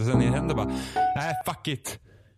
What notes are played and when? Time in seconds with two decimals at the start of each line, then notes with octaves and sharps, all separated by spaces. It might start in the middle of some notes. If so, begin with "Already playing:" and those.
0.14 C2
0.96 F#5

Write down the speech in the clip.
Och sen i händer bara, äh, fuck it.